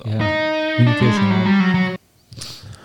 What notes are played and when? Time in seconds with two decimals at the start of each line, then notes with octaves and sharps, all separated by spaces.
0.21 D#4
0.87 D4
1.01 G#3
1.17 G3
1.31 F#3
1.46 G3
1.60 F#3
1.74 F#3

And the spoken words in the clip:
Jā, viņi tiešām labi.